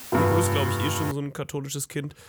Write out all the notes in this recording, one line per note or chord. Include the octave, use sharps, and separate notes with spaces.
F1 G2